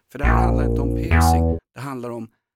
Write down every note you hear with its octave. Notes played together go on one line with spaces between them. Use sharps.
A#1
E2